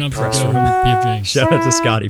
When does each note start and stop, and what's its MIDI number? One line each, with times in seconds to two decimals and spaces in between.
0.16 0.51 45
0.54 1.12 66
1.43 1.90 64